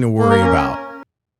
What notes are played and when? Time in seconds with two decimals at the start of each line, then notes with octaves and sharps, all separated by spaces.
0.19 A#3
0.29 A#4
0.40 C#4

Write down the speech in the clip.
to worry about.